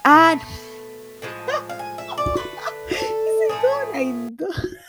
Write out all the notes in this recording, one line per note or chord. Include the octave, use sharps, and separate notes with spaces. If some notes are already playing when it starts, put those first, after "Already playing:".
Already playing: G#5
B2 A3
A2 F3 G#3
F5
G#5
E5
D5
D3 A3 B4
A4
A2 F3 A3 G#4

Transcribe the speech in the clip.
¡Ah! Hice una,